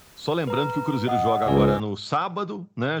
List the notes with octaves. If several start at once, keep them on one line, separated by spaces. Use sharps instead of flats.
B4 A#5
D#5 F#5 D#6
C#2 D5 E5 G#5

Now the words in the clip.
Só lembrando que o Cruzeiro joga agora no sábado, né?